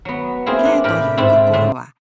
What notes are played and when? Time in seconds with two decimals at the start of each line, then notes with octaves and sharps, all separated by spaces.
0.05 F#3 B3
0.46 A#3 C4 E4 G#4
0.65 D4
0.84 A2 E4 G4 A#4 D5
1.17 G#2 C4 E4 D5
1.53 A2 C4